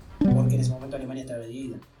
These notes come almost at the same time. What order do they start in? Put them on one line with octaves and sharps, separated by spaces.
D4 G3 B3 B2